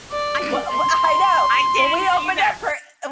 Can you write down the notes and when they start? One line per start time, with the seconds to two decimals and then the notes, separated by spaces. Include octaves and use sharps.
0.11 D5
0.68 C6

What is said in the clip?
I Well, didn't. I know. I did. when we opened either. up for.